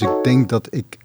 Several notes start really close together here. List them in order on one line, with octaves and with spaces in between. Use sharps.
F#4 C#5 A4 D#4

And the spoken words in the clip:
ik denk dat ik,